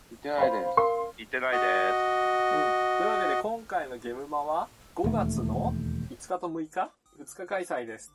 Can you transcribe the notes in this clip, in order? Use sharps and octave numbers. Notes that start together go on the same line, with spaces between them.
C5 F5 B5
A#4 F5 C6
F#4 D#5
E1 D#2 A3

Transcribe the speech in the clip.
言ってないです。言ってないです。うん。というわけで今回のゲムマは5月の 5日と6日 ?2 日開催です。